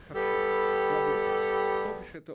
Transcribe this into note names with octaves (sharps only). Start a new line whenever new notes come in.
G3 B3 G4 A4